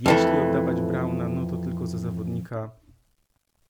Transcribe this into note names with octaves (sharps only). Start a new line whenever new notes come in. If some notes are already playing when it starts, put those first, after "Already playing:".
F2 E3 A3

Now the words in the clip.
Jeśli oddawać Brauna, no to tylko za zawodnika